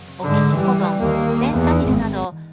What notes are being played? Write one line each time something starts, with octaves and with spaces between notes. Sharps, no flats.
G#2 D3
E3 G3
D#2 A#3
E2
G#1